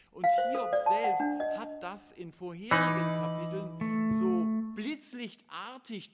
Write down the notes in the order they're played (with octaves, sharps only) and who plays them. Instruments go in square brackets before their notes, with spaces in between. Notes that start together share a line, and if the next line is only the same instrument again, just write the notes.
[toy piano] F5
C5
A4
D5
A5
F#5
D4
D#5
[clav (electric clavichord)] E3 D#4 [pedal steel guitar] D#5 B5 D6
[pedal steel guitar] A3